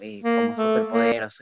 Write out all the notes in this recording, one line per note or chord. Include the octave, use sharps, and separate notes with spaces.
A#3
A3
A#3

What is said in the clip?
eh, como superpoderosos.